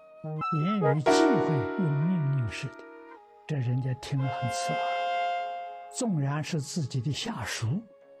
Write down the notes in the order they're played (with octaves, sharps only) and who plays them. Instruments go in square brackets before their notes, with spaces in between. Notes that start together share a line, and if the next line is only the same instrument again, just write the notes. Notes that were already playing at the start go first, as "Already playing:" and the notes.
[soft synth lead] D#3
E6
[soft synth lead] G#4 [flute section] A#4 B4 D#5
[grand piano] D4 E4 F#4 A#4
[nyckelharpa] C5 F5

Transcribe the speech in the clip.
言语忌讳用命令式的。这人家听了很刺耳，纵然是自己的下属，